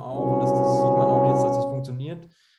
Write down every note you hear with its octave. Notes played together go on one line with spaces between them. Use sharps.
C2 B2 C#4